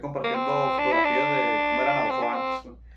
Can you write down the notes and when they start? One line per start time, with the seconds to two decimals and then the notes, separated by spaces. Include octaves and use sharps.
0.24 A#3
0.35 C4
0.79 D4
0.92 E4
1.05 D4
2.10 C4
2.22 D4
2.34 C4